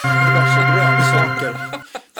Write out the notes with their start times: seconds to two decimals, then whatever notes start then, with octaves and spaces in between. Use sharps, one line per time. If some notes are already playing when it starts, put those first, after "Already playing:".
0.04 C3 F5 C6